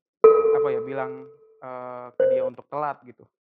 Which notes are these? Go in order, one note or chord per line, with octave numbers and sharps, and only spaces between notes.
A4
C5